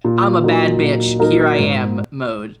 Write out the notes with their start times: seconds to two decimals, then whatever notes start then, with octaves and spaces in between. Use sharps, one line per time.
0.04 A#2
0.43 F#3 D#4 A#4
0.81 A#2
1.20 F#3 D#4 A#4
1.59 G#2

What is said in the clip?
I'm a bad bitch. Here I am mode.